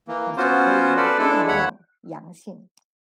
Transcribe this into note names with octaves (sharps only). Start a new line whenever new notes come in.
E3 A#3
B3 C#4 F4 F#4 C5
A4 B4 D5
G#3 D4 E4 A4
D#2 C#5 F#5 B5